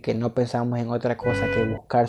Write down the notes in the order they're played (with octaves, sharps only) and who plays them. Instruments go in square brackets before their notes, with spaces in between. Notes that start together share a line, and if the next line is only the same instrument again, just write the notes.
[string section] G1 C#3 [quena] B4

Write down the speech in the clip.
que no pensamos en otra cosa que buscar